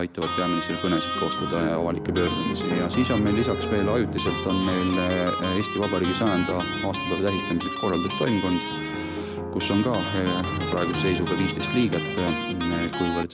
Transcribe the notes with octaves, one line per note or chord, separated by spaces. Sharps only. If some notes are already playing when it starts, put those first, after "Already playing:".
C#4
F2 D#4
F3
F2
C4
G3
C#2
G#3
D#3
F1
D#4
A#3 F4
G3
G#4
A#1
F1 G4
C3
G#4
F1
A#3
D#3
C#2
F4
F2 G4
A#3 F4
G#3
F2 G3
G4
D#4 F4
G4
C4
G#4
G#2
F4
F3 G4
C#3 D#4
G1 C4
C#2 C#4
F3
D#4
C#2
C#4 F4
G#3
F4
G2
C#4 G4
G4
G3
G4
C#2
F4
C4 D#4
G#3
D#2
F2
G#3
F2
G#1 D#4
D#3
D#4
G#1
F1 F4
G4
D#3
G#4
F1
G4
D#2 F4
G#3
D#4
D#2
G#1 F4
D#3
G4
G#1
D#4
A#3 F4
F3
D#4
C#2
C#4 F4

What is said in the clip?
aitavad peaministril kõnesid koostada ja avalikke pöördumisi ja siis on meil lisaks veel ajutiselt on meil eh, Eesti Vabariigi sajanda aastapäeva tähistamiseks korraldustoimkond kus on ka eh, praeguse seisuga viisteist liiget, kuivõrd